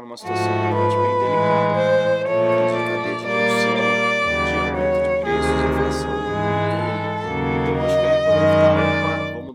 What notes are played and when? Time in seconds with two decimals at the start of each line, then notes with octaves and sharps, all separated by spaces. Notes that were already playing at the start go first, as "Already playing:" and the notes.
0.25 G#2 F3 A3 F#4
0.75 B4
1.25 A2 E3 G#3
1.75 C5
2.26 A#2 F3 A3 C#5
2.75 D5
3.26 A#2 G3 A#3 D5
3.76 D5
4.26 D#2 C#3 F#3
4.76 C#5
5.26 D2 C3 D#3 G#4
5.76 G#4
6.27 G#2 E3 G#3
6.76 A4
7.27 D#2 C#3 F#3 A#3
7.76 D#5
8.27 F#2 D#3 G#3
8.77 D5